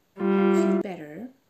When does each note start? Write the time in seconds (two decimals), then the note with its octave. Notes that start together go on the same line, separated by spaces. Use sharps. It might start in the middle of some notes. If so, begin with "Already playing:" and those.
0.19 G3 F4
0.38 F4
0.56 E4